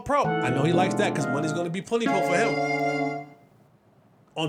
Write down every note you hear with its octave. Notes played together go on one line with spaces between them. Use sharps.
D#3 E3 A3 A4 F#5
B2 F3 C4
G#3 B3 D4 F4
D#5 F5
D3 C#4 F5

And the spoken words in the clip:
pro. I know he likes that because money's going to be plentiful for him. On